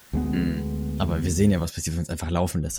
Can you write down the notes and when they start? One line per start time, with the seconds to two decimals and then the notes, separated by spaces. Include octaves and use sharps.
0.13 D2 G#3 B3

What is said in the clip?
Hm. Aber wir sehen ja, was passiert, wenn man es einfach laufen lässt.